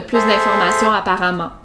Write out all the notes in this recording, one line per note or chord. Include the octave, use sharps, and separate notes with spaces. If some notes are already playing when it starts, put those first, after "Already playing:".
G#4 A4 C5 E5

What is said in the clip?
plus d'informations apparemment.